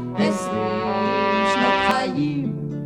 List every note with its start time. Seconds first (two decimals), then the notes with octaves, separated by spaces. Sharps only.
0.13 F#3
0.87 G3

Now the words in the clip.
עשרים שנות חיים